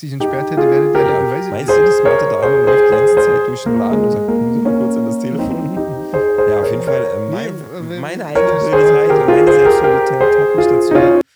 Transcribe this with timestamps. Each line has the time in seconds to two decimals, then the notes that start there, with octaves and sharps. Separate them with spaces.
0.20 D#4 G4
0.57 F4 G#4
0.94 G4 A#4
1.68 G#4 C5
2.05 A#4 C#5
2.43 G#4 C5
2.67 G#4 C5
2.92 G#4 C5
3.17 G#4 C5
3.66 A#3
3.92 G#3
4.28 A#3
4.65 A#3 C#4
5.39 C4 D#4
5.77 D#4 G4
6.13 G#4 C5
6.38 G#4 C5
6.63 A#4 C#5
6.87 A#4 C#5
8.35 A#4 C#5
8.73 G#4 C5
9.09 G4 A#4
9.28 F4 G#4
9.47 G#4 C5
9.65 G4 A#4
9.84 G4 A#4
10.21 G#4 C5
10.58 F4 G#4
10.91 D#4
10.95 C#4 F4